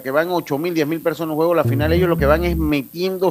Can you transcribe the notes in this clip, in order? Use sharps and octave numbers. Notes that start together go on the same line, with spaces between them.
A#2
E2
E3
C#2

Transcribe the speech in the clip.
que van 8 mil, 10 mil personas en juego, la final ellos lo que van es metiendo